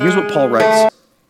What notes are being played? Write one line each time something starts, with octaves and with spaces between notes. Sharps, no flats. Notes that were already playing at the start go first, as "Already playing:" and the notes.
Already playing: G#3
A3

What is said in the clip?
Here's what Paul writes